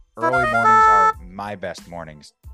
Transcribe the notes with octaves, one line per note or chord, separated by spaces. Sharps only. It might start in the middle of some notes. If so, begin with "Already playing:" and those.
E4
F5
D#5
F5
A4